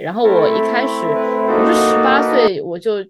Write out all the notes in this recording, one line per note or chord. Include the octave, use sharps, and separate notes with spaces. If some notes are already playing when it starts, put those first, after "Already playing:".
A3 C4 E4 A4 A#4
A4
B4
A#3 D#4 F#4 A4 C5
A#4
B4
A#4